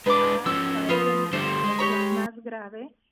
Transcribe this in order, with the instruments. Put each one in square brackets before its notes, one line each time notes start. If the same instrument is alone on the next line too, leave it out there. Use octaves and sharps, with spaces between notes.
[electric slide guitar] G#3 D4 [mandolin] B4 D6
[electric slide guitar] F3 C#4 [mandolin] E6
[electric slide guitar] F3 [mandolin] B3 F4
[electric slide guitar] D3 G3 A3 [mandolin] C5
[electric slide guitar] G#3
[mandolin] G4 C#5 B5